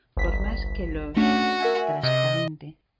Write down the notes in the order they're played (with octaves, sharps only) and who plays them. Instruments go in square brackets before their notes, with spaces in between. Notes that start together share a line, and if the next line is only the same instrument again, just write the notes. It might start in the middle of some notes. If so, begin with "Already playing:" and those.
[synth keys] G1 C2 B6
[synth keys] A3 C#4 D4 [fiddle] F#4
[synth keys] A#4 E5 G#5
[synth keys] C3 [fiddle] D#5